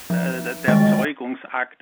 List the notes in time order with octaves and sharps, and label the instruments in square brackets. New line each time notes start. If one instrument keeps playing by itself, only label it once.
[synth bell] F3
D#3 G3 G#3 D#5 A6